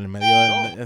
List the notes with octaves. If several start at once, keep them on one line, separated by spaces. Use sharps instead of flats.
G5